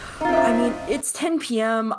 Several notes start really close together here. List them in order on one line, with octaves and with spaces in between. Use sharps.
D#4 F4 C4 E5 D4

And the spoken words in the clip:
I mean, it's 10 p.m.